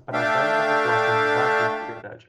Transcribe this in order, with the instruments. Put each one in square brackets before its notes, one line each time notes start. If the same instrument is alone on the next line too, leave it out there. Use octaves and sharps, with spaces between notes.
[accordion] A3 D4 E5 F5 G5